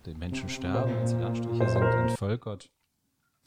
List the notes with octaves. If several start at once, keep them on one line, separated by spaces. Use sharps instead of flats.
C3
C3
A#2 C5
C5
C5
A#4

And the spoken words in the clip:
Die Menschen sterben, ganze Landstriche sind entvölkert,